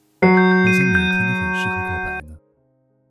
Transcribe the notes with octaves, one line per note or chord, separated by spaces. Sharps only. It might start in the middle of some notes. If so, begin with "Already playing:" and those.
F#3 C7
G6
G6
D#7
C7
G6
G6